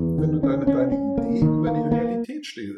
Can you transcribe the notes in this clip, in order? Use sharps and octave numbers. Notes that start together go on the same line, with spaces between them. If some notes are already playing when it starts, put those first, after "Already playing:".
Already playing: E2
D#3
C#4
C#4
C#4
A#3
D#3
A#3
A#3